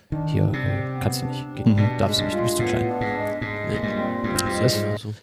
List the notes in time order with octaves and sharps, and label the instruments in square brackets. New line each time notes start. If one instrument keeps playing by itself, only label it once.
[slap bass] D#3 [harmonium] D4
[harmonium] G3
[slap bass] C3
[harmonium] G4
B3
D4
G3
[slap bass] B2 [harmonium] D4
[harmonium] G#3
[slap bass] G2
[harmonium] F4
[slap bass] A2 [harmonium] B3
[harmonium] D4
[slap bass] G#2
[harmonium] G#3
[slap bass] G#2 [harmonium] G#3
[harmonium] A#2
[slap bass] G#2
G2
[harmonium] C4
[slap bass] G2 [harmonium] F3
[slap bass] F#2
G2
[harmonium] G#3
A#2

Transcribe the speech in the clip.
hier äh, kannst du nicht, geht, Mhm. darfst du nicht, du bist zu klein. Nee, sehe das- ich genauso.